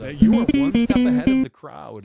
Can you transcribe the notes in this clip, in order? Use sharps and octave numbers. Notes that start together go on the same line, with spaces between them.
A3
A#3
D4
C#4
A#3
C4
B3
C4